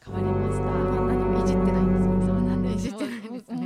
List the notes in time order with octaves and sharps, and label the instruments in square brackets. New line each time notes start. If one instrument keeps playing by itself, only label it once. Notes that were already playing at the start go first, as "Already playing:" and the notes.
[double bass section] G1 F#3